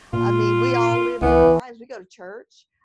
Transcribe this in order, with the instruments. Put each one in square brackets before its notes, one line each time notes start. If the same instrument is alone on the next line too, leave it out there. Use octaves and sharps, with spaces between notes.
[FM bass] A#2 [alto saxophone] F4
[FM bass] C#2 [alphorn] E3 [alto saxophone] B3